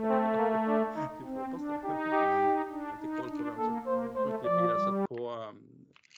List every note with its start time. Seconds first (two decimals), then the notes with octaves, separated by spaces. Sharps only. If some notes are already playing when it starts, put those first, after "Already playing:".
Already playing: A3
0.10 C4
0.38 A#3
0.67 D4
0.96 D#4
1.25 C4
1.55 D4
1.83 D#4 G4
2.12 G4
2.41 D#4
2.70 D4
2.99 D#4
3.28 D4
3.58 A#3 A4
3.86 A#3 C5
4.15 A3 C5
4.45 F3 D5
4.74 G3